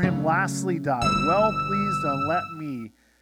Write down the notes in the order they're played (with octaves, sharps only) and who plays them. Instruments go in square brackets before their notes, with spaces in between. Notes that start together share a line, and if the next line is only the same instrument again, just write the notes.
[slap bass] C#3 F#3 A3
[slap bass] G1 B2 G3 [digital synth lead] E6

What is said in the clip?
him lastly die, well pleased on let me